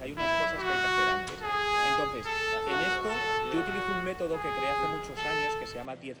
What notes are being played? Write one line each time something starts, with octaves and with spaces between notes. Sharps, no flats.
E4
F#4
G#4
A4
F#4
A4
F#4
G#4
A4